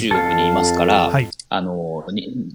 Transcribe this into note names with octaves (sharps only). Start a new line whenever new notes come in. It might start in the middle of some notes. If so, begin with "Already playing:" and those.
F2 A4 F5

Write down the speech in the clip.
中国にいますから、はい、あの、に